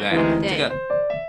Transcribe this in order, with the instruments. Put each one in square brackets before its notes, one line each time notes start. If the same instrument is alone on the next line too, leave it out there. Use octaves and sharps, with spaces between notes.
[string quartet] D2 C3 D#3 G#3 [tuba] E3